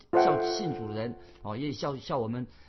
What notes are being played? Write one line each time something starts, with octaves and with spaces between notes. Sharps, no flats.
F4 A4 C5 E5 F#5 G5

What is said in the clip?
笑信主的人哦，也笑笑我们